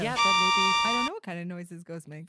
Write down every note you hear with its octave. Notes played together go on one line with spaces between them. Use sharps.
A#5 D6